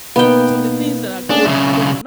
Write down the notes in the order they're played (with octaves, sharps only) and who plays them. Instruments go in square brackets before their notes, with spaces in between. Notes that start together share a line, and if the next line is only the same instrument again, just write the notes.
[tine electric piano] B2 A#3 D#4 [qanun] B3 G5
[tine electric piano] A#3 C#4 G#4 [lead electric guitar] D4
[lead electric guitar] B1 C#3 [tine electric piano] E5